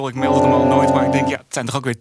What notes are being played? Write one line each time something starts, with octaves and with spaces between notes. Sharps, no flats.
F#2 C#3 C4 D4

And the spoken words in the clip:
Ik meld het hem al nooit, maar ik denk, ja, het zijn toch ook weer